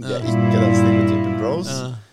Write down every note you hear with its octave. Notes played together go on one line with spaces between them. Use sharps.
G2 A#2 E4